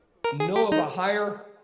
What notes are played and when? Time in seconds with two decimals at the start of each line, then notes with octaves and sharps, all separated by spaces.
0.24 A#4
0.40 G#4
0.56 G4
0.72 D#4